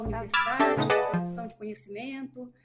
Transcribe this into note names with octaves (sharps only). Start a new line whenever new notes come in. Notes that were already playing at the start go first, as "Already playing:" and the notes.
A#1
B5 D6 E6 F6 G#6 A6
C#4 D4 G4 A4 E5 A5
A#2 C#3 G#3 A3 B3 D#4
G#4 B4 D5 D#5 F#5 A5
F3